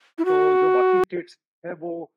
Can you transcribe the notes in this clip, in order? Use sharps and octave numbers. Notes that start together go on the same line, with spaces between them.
E4
F#4